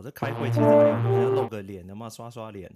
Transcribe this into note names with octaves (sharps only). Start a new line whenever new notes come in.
A#2
A3 D4
G4